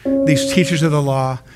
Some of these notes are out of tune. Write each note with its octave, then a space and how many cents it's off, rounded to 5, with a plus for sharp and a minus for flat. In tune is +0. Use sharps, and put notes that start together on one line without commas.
C#4 -25